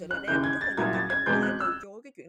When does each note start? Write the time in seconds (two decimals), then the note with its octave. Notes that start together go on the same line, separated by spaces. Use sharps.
0.11 F#6
0.28 D#2 C#3 E3 G6
0.44 G#6
0.61 A6
0.77 C2 A#2 F#3 G#6
0.94 A6
1.10 G#6
1.26 E2 B2 G#3 C4 G6
1.43 F#6
1.60 E6